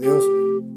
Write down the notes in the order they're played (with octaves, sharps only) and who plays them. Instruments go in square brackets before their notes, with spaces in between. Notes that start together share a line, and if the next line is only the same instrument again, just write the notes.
[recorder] G4